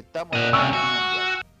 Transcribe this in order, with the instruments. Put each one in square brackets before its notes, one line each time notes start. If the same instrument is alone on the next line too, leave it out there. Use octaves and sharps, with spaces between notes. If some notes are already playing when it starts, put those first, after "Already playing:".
[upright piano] A#2 [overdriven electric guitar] D#5 F#5
[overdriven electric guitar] C#2 C3 [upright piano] G#5 C#6 E6
[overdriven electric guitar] F#4